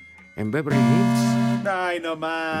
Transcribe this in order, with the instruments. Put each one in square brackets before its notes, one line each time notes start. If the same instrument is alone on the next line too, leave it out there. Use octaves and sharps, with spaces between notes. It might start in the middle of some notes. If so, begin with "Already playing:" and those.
[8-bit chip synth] C3 G3 A#3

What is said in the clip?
en Beverly Hills Ay, no más.